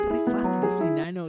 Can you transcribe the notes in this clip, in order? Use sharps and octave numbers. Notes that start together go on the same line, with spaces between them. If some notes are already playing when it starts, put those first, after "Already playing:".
Already playing: G#4
E4
B3
F#3
G#4
E4